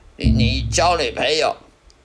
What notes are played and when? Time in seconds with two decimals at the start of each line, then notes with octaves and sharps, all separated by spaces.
0.24 C2 A2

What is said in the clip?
你你交女朋友，